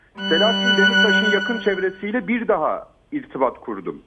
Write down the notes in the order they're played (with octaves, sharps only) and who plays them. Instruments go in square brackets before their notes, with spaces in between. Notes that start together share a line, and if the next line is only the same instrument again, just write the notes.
[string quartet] G3 F#6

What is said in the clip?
Selahattin Demirtaş'ın yakın çevresiyle bir daha irtibat kurdum.